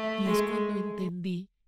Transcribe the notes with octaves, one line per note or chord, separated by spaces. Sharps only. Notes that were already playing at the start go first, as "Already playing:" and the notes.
Already playing: A3
G#3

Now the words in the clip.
Y es cuando entendí